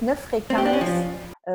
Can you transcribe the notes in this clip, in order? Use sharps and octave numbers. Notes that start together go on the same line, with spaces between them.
C4
G4
D4
C#4
F3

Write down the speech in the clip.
neuf fréquences euh,